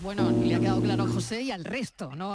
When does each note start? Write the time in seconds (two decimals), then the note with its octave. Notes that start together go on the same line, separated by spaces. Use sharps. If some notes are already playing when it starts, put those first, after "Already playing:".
0.18 B1 A#2